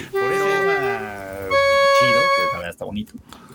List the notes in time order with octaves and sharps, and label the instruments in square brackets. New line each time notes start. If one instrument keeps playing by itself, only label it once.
[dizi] G4
[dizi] C#5 [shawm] C#6